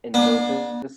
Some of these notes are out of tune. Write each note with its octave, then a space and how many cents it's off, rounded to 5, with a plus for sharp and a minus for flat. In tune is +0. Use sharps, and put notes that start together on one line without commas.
B3 -40 D4 +25